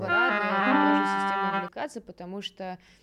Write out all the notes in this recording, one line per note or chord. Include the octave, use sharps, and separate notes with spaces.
F4
G#3
G#3
G3
G#3
C4
G3 D4
G3